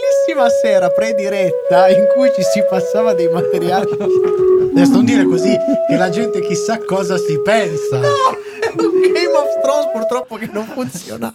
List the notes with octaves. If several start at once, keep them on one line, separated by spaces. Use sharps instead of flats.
C#5
C#5
C#5
B4
C#5
E5
C#5
C#5
B4
G#4
F#4
G#4
F#4
C#4
B3
C#4
F#4
E5
G#4
E4
F#4
G#4
C#5
E5